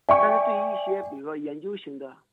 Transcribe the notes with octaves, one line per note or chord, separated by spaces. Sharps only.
D5 E5 G5 G#5 C#6